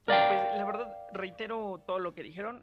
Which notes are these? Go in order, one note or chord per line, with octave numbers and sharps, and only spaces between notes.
A#4 D5 F5 G5